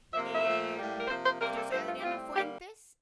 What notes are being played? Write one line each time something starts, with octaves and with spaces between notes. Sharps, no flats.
C3 F3 A#3 E5
E5
A#2 F3 A3
A2 G3 A#3
A#4
C3 F3 A#3 C5
C5
C3 G3 A#3 A#4
A4
G2 F3 A3 C5
F4
G4
A2 G3 C4 F4
D3 G3 A#3 G4